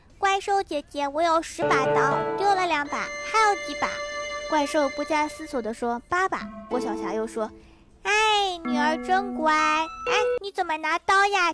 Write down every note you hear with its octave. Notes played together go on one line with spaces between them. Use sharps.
D3 D4
D3
E4
D5 C7
G#3
E4 A4
B3
E6
B4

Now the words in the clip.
：“怪兽姐姐，我有十把刀，丢了两把，还有几把？”怪兽不加思索地说：“八把。”郭晓霞又说：“哎，女儿真乖。哎，你怎么拿刀呀？